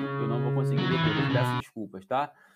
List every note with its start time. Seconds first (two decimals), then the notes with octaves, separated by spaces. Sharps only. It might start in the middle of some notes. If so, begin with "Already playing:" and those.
Already playing: C#3
0.78 F#3
0.91 E3
1.04 D#3
1.18 C#3
1.30 B2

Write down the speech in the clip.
eu não vou conseguir ler todas, peço desculpas, tá?